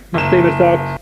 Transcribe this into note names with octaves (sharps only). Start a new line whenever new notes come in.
F#1 E7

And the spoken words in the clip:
nachdem er sagt,